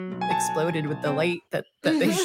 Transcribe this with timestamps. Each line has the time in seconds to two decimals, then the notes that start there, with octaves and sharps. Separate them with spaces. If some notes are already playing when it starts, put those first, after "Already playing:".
Already playing: F#3
0.12 B1
0.21 G#5
0.30 F#3 A5
0.49 F#3
0.69 B1
0.87 B1
1.06 C4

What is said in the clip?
exploded with the light that that they mm-hmm.